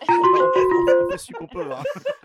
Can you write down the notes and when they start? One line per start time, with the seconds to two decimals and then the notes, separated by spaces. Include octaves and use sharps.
0.09 F4 A#5
0.24 F#4 C6
0.40 C5
0.56 F#4
0.71 F4
0.88 C5